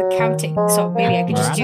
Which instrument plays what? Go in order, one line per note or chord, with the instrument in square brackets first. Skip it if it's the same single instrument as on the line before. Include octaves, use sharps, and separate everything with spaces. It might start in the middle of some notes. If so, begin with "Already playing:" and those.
Already playing: [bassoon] F#3
[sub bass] D#3
[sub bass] F3 [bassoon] G#3
[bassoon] A#3
[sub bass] D#3 [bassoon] B3